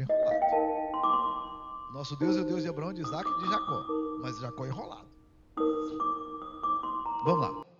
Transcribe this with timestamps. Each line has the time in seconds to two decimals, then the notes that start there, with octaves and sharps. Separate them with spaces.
0.09 D#5
0.23 D#5
0.31 F5
0.42 G5
0.52 D#4 A#4 A5
0.94 C6
1.03 D6
1.13 C6
2.21 D#4 G4 C5
3.04 D#6
3.26 D6
3.43 D#6
3.47 D6
3.69 D6
3.88 D#4 A#4
5.57 D#4 A#4 D#6
6.00 D6
6.42 D#6
6.63 D6
6.83 C6
7.06 A#5
7.25 D4 F4 A#4 C6